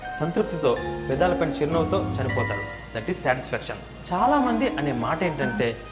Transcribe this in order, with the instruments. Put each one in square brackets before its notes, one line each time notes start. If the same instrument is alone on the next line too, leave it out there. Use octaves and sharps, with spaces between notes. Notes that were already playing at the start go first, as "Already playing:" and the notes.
[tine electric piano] F#5 G6
A#4 C5
D2 F4 G#5 A6
A#3 C#4
F2 G#2 D#4 F#5 C#6
D5 B5 A#6 B6
[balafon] F#5
D#4
D#5
A#5
G#3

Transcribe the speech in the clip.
సంతృప్తితో పెదాలపైన చిరునవ్వుతో చనిపోతారు. దట్ ఈస్ సాటిస్ఫాక్షన్ చాలామంది అనే మాట ఏంటంటే